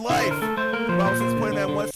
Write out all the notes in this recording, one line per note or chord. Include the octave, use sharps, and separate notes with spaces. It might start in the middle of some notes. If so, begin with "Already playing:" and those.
D3 E4
C5
D3
A#4
A3 A4
A3 C5
A#3 A#4
F3 C5
A#2 C5
A#3 C5
D3
D3
D3